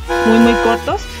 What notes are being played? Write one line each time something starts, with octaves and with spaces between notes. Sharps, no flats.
F4 B4 G#5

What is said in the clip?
muy muy cortos,